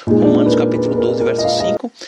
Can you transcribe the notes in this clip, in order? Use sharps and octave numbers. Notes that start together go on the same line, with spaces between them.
A#2 G#3 D#4
D4
D#4
B4
A#4
B4
B4
A#4
A#4
D#5
F5
D#5